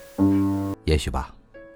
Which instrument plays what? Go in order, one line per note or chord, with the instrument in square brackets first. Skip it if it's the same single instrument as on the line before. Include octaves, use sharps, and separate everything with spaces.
[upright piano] G2